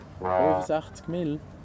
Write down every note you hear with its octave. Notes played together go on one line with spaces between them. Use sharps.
F#2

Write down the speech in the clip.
65 Mil.